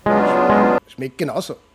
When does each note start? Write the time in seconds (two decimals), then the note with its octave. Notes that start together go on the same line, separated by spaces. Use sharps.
0.06 C#3 F#3 G#3 B3 D4 F4
0.49 G#3